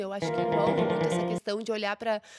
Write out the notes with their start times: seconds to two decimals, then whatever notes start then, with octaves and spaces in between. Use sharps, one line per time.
0.22 E3 A#3 F4 A#4
0.38 F3
0.52 E3
0.67 E3 G3 D4 G4 A#4
0.78 F3 A3
0.90 F3
1.01 E3
1.12 F3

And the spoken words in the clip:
Eu acho que envolve muito essa questão de olhar para